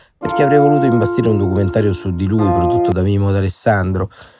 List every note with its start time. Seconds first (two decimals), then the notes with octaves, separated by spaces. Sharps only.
0.21 D4 F4 A4 A#4
2.38 F3 D#5